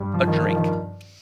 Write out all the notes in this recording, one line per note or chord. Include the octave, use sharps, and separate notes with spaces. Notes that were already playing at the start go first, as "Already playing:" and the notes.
Already playing: G2 G3
F3
D#3
F3
D#3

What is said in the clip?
a drink.